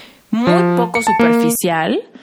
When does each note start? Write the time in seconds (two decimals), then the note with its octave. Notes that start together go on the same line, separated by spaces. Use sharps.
0.47 F3
0.95 C#7
1.07 A5
1.19 A#3